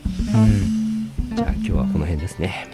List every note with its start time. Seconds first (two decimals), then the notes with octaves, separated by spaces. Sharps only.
0.05 F#3
0.19 A#3
0.27 G#3
0.34 A3
0.48 A#3
0.62 A3
1.18 B3
1.31 A3
1.37 A#3
1.48 G#3
1.56 A3
1.71 G#3
1.74 G3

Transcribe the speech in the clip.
うん。じゃあ今日はこの辺ですね。